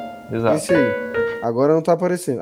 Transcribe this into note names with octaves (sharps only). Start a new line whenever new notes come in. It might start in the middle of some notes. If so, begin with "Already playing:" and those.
Already playing: F5
C#5
B4
A#4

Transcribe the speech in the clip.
Exato. Esse aí. Agora não tá aparecendo.